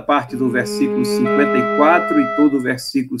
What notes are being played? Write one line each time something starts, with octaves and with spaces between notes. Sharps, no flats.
G#3
E5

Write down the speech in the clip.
parte do versículo 54 e todo o versículo